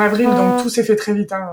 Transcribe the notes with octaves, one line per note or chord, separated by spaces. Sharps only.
B3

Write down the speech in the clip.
avril, donc tout s'est fait très vite hein.